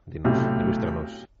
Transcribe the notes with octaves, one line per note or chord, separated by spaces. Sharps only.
B1 A2 C3